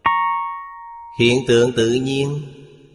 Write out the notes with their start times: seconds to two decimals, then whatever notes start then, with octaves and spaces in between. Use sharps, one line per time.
0.06 A#5 C#6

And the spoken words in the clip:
Hiện tượng tự nhiên,